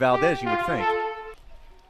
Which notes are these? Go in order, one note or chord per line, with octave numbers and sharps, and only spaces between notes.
G4
F4
A4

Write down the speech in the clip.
Valdez, you would think.